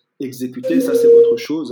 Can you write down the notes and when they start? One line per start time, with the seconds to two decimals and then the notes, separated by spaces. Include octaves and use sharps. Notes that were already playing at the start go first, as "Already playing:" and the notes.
0.64 C5
0.73 C4
0.81 B4
0.90 A#4